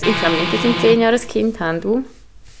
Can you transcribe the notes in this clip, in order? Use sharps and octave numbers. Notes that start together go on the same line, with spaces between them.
E3 F3